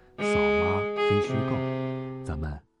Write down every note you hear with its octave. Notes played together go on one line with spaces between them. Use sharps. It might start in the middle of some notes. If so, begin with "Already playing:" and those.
G#3
G#4
C3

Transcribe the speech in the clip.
“扫妈非虚构”，咱们